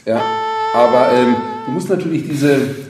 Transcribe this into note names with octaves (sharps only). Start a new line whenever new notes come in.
A4